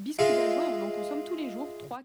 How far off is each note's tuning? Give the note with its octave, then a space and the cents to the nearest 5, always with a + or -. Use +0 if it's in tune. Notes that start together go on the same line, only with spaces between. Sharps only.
G#3 +0 F4 +0 E5 +0